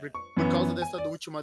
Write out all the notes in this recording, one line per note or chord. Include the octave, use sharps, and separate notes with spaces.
C#6
F#2 E3 B3
G#5
D5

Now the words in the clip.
Por, por, causa dessa última